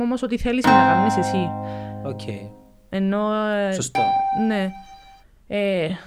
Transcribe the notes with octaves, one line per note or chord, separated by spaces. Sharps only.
G#2 C4
G5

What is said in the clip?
όμως ότι θέλεις να κάνεις εσύ. Οκ. Ενώ... ε, Σωστό. Ναι. Ε,